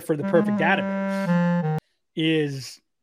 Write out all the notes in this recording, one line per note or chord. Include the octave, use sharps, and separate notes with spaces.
G3
G#3
G#3
G3
F3
D#3